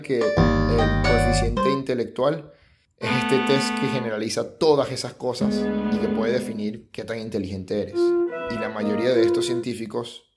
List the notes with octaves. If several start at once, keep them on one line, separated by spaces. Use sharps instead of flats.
D5
G1 D#2 D#3
D#5 G5
C#5 D5 F#5
G3 C5
A3 B3
D2 G#3 B3
F4
B4 E5
A#3 D#5
F4 B4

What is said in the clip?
que el coeficiente intelectual es este test que generaliza todas esas cosas y que puede definir qué tan inteligente eres. Y la mayoría de estos científicos